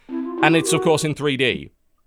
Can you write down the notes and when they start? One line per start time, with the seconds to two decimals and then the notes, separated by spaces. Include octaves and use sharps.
0.09 C4 E4
0.24 F4
0.38 E4 F#4
0.52 G4
0.65 F#4 A#4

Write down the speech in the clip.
And it's, of course, in 3D,